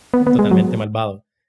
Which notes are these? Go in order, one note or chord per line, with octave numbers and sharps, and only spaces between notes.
B3
B3
G#3
F#3